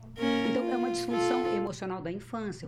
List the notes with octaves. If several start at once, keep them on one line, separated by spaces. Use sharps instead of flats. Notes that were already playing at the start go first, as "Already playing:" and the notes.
A#3 C#4 A#4
F4
F4 A4